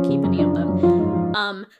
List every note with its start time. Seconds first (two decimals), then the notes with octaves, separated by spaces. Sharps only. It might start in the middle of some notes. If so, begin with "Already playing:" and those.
Already playing: F3 C#4
0.09 C#3
0.23 F#2
0.38 F3 D4
0.53 F3
0.68 F#2
0.83 F3 F4
0.98 G#2
1.13 F3